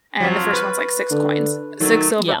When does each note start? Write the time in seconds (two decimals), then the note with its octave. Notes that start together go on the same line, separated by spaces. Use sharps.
0.20 F2 F3 F#3
0.53 B4
1.11 D3
1.80 D#3 F#3 A3